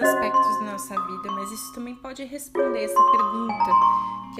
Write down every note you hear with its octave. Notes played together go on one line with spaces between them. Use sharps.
C#4 F#4 C5 D#5
C6
D#6
C#6
F4 G#4 C#5
C6
C#6
D#6
G#5
A#5
C6
C#6